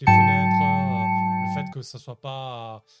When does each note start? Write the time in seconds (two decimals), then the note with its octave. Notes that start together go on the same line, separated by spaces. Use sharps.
0.07 G#2 F#3 G5 A5 C#7